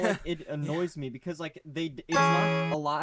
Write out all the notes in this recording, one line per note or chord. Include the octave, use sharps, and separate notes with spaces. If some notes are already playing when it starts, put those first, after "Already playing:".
E3 C#4 G#4 C#5 A5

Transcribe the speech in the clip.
but like, it annoys me because like they, it's not a lot.